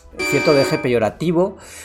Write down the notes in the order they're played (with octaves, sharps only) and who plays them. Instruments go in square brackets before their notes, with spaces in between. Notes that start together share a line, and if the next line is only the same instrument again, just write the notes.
[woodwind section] D4 D#4 G#4 [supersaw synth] F#4 [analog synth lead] D7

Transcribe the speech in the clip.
cierto deje peyorativo.